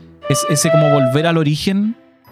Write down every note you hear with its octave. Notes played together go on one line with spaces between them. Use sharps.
D5
E5